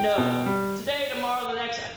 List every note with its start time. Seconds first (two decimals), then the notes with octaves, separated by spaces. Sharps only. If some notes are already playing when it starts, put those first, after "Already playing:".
Already playing: G5
0.18 B2
0.46 G3